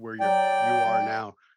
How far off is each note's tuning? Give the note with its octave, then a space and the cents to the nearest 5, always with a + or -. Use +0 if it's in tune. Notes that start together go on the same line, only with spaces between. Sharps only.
F#3 +15 D5 +0 G5 +0